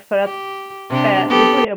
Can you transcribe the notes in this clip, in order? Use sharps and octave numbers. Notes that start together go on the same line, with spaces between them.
G4
C3 D4 G4
B3 G4 A4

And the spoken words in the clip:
För att eh, det börjar